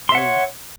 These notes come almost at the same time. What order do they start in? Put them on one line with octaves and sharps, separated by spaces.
C6 E5 F#5 C#5